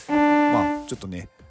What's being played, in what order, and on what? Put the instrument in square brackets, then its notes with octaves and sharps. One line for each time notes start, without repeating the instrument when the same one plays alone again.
[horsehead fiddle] D4